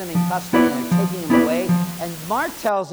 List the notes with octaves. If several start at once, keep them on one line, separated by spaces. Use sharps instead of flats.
F3
B3 E4 B4 D5
F3
B3 E4 B4 D5
F3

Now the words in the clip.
him in custody and they're taking him away. And Mark tells